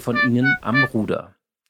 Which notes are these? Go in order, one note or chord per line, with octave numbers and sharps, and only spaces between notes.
D5
F#5
D5